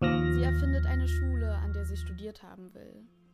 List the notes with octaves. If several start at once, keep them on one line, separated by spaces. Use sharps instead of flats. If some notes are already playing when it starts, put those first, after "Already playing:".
D#2 F3 F6 A#6